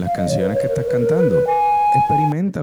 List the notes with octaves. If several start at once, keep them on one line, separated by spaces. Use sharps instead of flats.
F5
D#5
C#5
B4
B4
C#5
A#4
B4
A#4
B4
B4
G#5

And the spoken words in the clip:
las canciones que estás cantando, experimenta